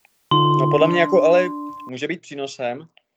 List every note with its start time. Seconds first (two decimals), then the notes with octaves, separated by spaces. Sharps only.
0.31 D3 D#4 F4 C6
0.81 D4